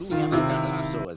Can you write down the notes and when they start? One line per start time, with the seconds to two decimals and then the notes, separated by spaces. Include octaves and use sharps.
0.11 D#3 F4
0.32 C3 E4